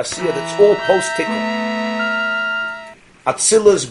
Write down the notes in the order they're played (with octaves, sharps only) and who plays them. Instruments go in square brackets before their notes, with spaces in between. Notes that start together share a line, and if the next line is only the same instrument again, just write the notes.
[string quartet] E3 [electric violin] E5 A#5
[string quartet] G6
A3 B3
[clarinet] F6